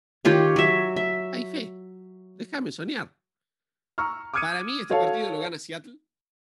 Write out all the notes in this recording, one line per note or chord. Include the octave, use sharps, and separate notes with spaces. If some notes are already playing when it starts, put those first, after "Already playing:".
D#3 F4 G4 C#5
F#3 E5
E5
A#5 C#6 E6 F6
D6 D#6 F6 G#6 C#7 D#7
F#4 A4 C#5 F5 A5